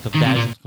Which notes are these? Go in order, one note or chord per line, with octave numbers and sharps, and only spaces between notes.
D#3
C3
A#2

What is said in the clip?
33.000